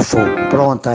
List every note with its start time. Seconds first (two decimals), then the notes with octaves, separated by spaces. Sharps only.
0.16 G2 F3 C4 D#4 F4
0.27 G4
0.37 F4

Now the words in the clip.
fogo. Pronta